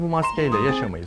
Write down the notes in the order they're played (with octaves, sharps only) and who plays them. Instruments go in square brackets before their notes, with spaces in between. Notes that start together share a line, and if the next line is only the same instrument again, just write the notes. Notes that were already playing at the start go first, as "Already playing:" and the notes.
[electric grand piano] A#5 C6 E7
[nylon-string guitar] E3
[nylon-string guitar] G2 [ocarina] D#6
[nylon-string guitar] C4 G#4 [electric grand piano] A6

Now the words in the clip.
bu maskeyle yaşamayı,